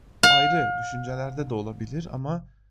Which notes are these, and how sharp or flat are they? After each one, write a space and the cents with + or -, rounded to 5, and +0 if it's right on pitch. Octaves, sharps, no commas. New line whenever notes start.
F5 +35